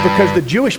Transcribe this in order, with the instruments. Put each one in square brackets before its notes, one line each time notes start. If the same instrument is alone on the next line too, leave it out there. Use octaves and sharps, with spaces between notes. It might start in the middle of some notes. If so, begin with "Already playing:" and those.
Already playing: [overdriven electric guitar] G2